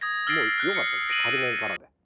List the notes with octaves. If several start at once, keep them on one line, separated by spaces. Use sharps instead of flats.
D#6 G#6 A#6
E6 F6 A6 A#6 C7 D7
F6 F#6 A#6
C7 C#7
A#6 D7 D#7 F#7